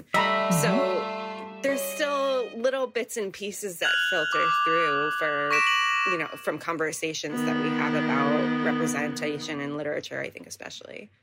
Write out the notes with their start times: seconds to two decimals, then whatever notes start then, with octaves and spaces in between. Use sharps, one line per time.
0.14 G3 A3 F4 D#5 E5 A#5 B5
1.69 C#5 D#5
3.82 F6 F#6 G#6 F7 F#7
4.33 D6
5.51 C#6 A#6 B6 D7 E7
5.67 F#7
7.31 D#3 B3